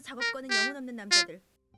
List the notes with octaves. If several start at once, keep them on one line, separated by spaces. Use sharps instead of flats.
A#4
G4
F4